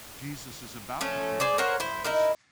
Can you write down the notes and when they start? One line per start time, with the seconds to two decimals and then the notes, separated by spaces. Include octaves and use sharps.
1.01 F3 A3 C#4
1.40 G#4 C5 D5
1.58 A#4 C5 C#5 F#5
1.80 E4 C5
2.04 D#4 E4 A#4